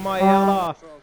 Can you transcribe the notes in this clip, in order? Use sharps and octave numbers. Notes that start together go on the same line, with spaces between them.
G3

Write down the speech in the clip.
Maier, da.